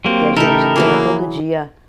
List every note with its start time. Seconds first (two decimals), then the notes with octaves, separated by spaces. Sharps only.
0.05 F#3 A#3 C4 G4
0.36 A1 C#3 A3 D#4 E4 G4 A4 A#4
0.76 E3 F#3 A#3 G#4